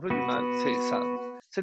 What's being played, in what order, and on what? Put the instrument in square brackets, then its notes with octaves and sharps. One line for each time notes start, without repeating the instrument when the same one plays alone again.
[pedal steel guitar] B3 F#4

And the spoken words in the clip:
veut du mal, c'est Esav. C'est